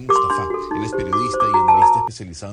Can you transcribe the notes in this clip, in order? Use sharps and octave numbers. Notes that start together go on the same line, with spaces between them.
G4 A#4 D6
C6
D4 C6
F#4 A4
D#4
G4 C5
F#4 D6
C5
D6
F#4 A#5
A5
A#4
A#5